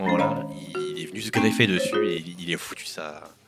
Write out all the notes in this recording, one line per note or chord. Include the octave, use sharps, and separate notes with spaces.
G#3 C#4 D4 C5
D#3 C#5 D#5 F5 A#5 B5
F#4
A3 C4 D4 D#4
C5 C#5
F4 G#4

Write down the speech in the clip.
moment-là, il est venu se greffer dessus et il, il a foutu sa,